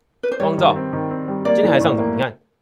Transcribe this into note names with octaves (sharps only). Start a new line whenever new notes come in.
B4
C5
G3 C#5
D#3
C4
D#3
C4
G3
A#3 D5
E3
A2
A#3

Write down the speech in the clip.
光照今天还上涨，你看